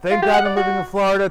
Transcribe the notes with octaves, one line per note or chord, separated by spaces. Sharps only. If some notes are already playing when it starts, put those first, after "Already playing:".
F4
G4
F#5
D5
F#4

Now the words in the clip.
Thank God I'm living in Florida.